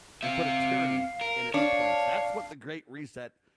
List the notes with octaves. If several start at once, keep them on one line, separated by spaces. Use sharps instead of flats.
C4 E5 F5
A#4
D4 C#5 F5